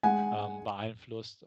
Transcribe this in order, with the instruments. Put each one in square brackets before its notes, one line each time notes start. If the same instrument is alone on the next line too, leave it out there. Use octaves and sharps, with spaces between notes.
[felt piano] G#3 F#5 G#5